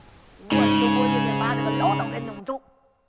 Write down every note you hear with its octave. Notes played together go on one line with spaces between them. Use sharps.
G#2 C#3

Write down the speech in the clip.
我走我也得把这个老道给弄走。